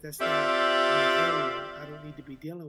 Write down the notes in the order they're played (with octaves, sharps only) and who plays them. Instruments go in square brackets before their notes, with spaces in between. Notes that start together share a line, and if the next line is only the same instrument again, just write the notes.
[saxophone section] C4 F4 G4 A4 D5 E5